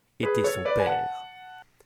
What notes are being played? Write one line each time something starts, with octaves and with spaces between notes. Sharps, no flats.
G#4 B4
A4 C#5
B4 D5
G#5
F#5 A5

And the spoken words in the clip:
était son père.